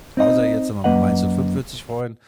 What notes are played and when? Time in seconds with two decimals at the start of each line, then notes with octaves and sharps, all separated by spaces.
0.17 C4 D#4 D#5
0.84 F#2 A#3 B4 D#5 F#5